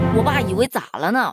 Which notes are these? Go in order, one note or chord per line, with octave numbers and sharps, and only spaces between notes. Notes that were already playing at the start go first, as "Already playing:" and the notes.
Already playing: G1 F2 C3 F3 C4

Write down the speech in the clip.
我爸以为咋了呢？